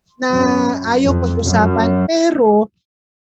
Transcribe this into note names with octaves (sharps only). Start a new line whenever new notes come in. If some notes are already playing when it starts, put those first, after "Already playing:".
F#2
F2
F#2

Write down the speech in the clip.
na ayaw pag-usapan pero